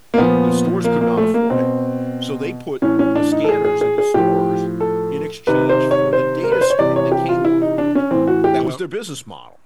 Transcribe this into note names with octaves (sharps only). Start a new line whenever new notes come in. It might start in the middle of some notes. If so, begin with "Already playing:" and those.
A#3
A#2 F3 B3
A#3
A#3
A3
A#3
B2 C4
A2 E3 C#4
C#4
D4
D#4
A4
G#4
G#4
G#4
G#4
A2 F3 G4
A4
C3 D#3 B4
C5
C#5
C5
A#4
B4
C5
C#5
C3 E3 D5
C#5
G4
F4
E4
D#4
D4
C#4
A2 E3 C4
F#4
G4